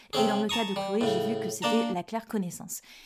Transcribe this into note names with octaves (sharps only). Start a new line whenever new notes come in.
C3 C4 C#4 G#4
A5 A#5 C#6 D#6
G3
A2 C#3
A#3 D4 A5 A#5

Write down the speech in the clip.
Et dans le cas de Chloé j'ai vu que c'était la claire connaissance.